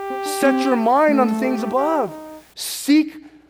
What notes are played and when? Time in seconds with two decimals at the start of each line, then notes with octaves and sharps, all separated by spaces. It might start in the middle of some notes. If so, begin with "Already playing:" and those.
Already playing: G4
0.10 C4
0.26 D4
0.42 C4
1.08 A3 A4
1.42 G4
1.75 G4
2.08 D#4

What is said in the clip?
Set your mind on the things above. Seek